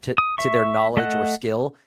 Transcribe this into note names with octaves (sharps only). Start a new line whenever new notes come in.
D#6
E5 C#6
A3 A4 D#5 F#5 F#6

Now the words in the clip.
to, to their knowledge or skill,